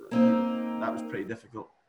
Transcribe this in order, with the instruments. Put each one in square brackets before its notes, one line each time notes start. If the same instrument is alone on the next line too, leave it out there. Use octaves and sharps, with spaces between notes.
[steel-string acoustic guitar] A#3 C4 D#4